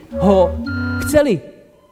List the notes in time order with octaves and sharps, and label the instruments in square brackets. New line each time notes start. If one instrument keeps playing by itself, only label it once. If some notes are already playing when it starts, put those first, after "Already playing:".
[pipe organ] D#2 [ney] C#5
[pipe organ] F#2 F6 [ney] B3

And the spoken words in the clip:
ho chceli.